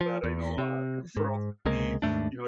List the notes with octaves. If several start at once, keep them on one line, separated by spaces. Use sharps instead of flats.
F3
E2
C3
G#2
C#2 C3 G#3 A#3
D#2 G#2 A3 D4